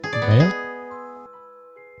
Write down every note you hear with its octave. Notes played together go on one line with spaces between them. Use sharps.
G#4
D5
B3
D#5
G#4